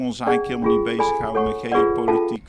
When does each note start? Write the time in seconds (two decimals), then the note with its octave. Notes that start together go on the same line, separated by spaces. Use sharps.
0.26 C#4 G#4 D5 F#5
0.62 C#4 F4 G#4
0.99 A4 D5 G#5 B5
1.35 A4 C#5 F#5 C#6
1.72 F4 G#4 B4 D5 F#5
2.08 C#4 F4 A4 F5 A5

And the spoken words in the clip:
ons eigenlijk helemaal niet bezighouden met geopolitiek.